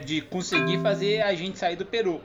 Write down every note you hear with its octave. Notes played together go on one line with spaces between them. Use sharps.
E3 C4 G4 E6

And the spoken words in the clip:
De conseguir fazer a gente sair do Peru.